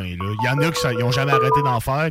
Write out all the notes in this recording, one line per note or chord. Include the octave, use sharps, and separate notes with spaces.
C#6
A5
B4
C#6
B4
C#6
A4
B5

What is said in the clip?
Là. Il y en a qui n'ont jamais arrêté d'en faire.